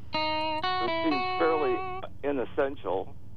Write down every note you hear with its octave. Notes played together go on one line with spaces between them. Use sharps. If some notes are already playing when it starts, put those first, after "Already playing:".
D#4
F#4
E4
F#4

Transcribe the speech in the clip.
which seems fairly inessential,